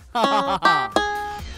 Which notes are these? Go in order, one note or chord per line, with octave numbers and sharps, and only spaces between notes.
C#4
G4
G#4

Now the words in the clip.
哈哈哈哈。